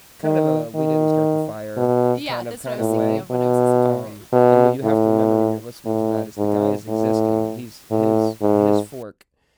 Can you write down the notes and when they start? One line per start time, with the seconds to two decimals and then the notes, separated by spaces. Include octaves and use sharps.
0.24 D#3
0.75 D#3
1.77 B2
2.79 A2
3.30 B2
4.33 B2
4.84 A2
5.85 A2
6.38 G#2
6.88 A2
7.91 A2
8.41 G#2